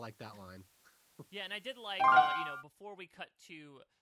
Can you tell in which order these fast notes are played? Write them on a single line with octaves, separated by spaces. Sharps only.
G5 C6 D6 F6 F#5